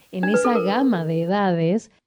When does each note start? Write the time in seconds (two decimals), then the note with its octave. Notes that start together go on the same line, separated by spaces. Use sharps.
0.23 D4
0.34 B4
0.45 A4
0.55 A#4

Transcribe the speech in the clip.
En esa gama de edades,